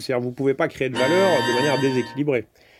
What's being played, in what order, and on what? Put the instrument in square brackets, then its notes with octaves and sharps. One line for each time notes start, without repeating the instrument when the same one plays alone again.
[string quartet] A#2 C4 D#4 A#5 G6 A6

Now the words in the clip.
C'est-à-dire, vous ne pouvez pas créer de valeur de manière déséquilibrée.